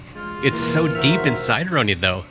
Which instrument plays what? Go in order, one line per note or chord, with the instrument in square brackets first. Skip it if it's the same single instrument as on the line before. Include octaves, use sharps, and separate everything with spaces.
[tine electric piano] G#3 [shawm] F4
[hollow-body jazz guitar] E3 A#3
[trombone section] G#1 A#4 [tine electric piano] F#4 C5 F6 [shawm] E5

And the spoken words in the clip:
It's so deep inside Roni, though.